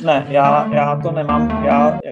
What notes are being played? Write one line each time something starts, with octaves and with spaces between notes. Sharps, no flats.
D3
G#3 A3
D3
D3
D#2 A#3
A3
D#3
A#3
F#3